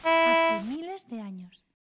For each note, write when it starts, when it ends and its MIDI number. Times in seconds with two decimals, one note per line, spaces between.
0.06 0.55 64